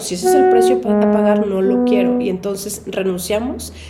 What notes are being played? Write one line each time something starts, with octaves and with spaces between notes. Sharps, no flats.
F#4
G#3
B3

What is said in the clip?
Si ese es el precio a pagar, no lo quiero. Y entonces renunciamos